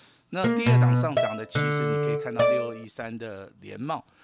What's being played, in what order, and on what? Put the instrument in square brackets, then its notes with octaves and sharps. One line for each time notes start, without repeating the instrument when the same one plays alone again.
[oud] A#3
B2
E5
D3
D5